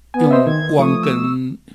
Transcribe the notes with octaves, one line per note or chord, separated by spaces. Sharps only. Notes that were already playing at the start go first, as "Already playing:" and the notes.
B3 G#5
C5 D#5 E5
D#3 G#6
F3 A3 C#6 D#6
E6